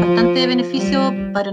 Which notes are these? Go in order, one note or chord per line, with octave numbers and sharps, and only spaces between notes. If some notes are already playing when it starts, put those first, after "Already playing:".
Already playing: F3
G3